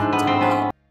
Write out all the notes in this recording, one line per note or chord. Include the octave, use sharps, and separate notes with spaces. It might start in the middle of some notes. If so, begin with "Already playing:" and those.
Already playing: G#2 F3 G#3 D4 E4
B3
C4
B3 C#4